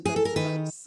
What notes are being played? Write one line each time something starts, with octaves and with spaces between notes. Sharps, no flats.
G#4
A4
A#4
D#3 B4